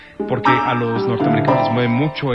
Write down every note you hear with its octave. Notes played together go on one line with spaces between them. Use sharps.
G#3
G#5 A#5 D6 E6 G6
G3
D#1 D3 E4 F5
C5 D5 E5 G5 A#5 B5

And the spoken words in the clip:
Porque a los norteamericanos les mueve mucho